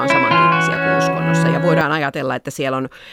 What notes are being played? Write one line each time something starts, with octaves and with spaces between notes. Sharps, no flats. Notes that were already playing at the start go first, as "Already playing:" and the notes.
Already playing: C#4
E4
E3 F4
F#4
C#4 F#4
E3
C#4